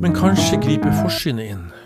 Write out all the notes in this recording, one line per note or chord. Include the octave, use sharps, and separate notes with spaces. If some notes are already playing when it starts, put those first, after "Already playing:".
Already playing: F#2
D#4
G#2
E3
G#2 G#3
A2 D#4
G#2 D#3
E4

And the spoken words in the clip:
Men kanskje griper forsynet inn,